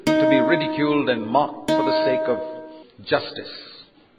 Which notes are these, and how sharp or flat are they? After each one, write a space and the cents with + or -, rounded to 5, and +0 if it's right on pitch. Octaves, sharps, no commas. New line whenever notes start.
D#4 +10
D#4 +20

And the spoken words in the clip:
to be ridiculed and mocked for the sake of justice.